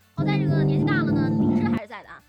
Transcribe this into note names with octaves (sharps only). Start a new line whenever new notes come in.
D3 G3 C4 D#4
D3 G3 C4 D#4
A2 E3 A3 D4
A2 E3 A3 D4
G#2 F3 A#3 D4